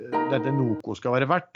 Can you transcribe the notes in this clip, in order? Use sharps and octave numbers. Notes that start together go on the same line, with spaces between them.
D#4 A#4 D#5 A#5